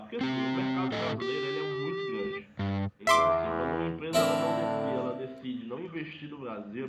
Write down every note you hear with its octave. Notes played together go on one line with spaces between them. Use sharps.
C4 G4
A2 A4 D#5
G4
G2
E2 E5 C6 D6
A2 D3 C4 D4 E4 A#4